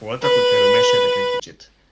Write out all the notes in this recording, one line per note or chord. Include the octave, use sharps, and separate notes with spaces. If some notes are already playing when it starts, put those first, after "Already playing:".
B4